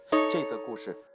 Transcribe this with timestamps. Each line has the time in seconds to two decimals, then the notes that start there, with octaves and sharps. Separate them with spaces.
0.12 D#4 A4 C#5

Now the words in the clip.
这则故事。